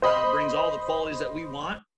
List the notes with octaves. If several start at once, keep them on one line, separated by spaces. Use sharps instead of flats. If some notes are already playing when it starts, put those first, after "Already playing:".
C5 D#5 B5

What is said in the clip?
Uh, brings all the qualities that we want